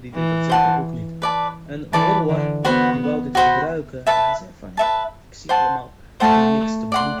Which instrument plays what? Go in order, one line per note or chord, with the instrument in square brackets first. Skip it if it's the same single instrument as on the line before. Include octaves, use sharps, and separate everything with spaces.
[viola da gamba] E3
[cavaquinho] C5 F#5 A5 C6
B4 D5 A5
[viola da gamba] E3 [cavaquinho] B4 D5 A5
[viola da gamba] D3
[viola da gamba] B3 [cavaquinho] F#4 C5 F#5 B5
[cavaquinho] F#4 C5 F#5 B5
B4 E5 A5
B4 E5 A5
C5 F#5 A5 C6
[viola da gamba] A3 [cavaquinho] C5 F#5 A5 C6
[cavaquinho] D5 F#5 C6